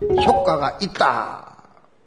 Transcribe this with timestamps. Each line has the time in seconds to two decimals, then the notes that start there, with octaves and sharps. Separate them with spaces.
0.01 G#4
0.10 F#4
0.18 G#5
0.26 G5
0.34 C#5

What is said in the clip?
효과가 있다.